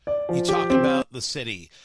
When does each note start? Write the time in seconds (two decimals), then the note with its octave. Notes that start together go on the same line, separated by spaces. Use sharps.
0.07 D5
0.29 F3
0.49 G4
0.70 C4